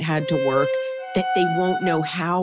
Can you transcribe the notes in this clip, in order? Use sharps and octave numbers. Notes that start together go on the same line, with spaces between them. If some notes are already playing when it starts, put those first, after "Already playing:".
C5
F#5